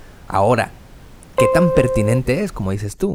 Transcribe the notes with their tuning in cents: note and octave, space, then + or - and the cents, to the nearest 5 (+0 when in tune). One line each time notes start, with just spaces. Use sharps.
C5 -5